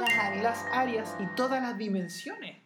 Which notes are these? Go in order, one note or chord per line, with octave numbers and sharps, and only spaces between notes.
G2 E3 F3 A#6 C7 F7
A#6